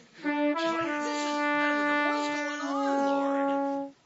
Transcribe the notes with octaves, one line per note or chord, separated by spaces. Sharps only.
D4
E4
D4
C#4